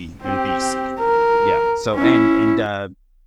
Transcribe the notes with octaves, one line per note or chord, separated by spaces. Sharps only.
C4 G4
A#4
C#4 E4